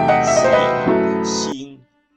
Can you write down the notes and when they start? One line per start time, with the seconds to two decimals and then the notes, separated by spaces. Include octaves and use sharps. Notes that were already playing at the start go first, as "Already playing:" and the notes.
Already playing: E2 C3 F#3 A3 D#4 E5 G5
0.08 D#5 F#5
0.27 E5
0.36 D#5
0.44 C5
0.53 B4 D#5
0.86 F#2 F#3 A3 E4